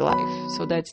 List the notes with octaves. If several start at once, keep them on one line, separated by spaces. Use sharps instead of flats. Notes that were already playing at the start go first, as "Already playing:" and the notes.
D#3 F#3 B3 F#4 B4 C#5 B5